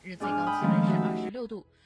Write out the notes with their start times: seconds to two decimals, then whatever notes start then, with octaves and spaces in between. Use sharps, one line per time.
0.20 G#2 D4 G#4 G#5 D6 F6
0.46 G5 B5 D#6
0.61 D#3 F3 G#3 A3 C#4 D#4
0.87 A3 D#4 F#4 G4 E5